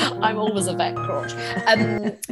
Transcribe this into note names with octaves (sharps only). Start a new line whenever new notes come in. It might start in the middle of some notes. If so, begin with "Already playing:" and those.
Already playing: A#2
G3
A#2
A#2 D#6
G6
A#3
A#6
A#2 C7